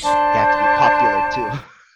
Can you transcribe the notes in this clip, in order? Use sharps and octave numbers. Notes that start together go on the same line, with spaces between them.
D4 C5 G5 A5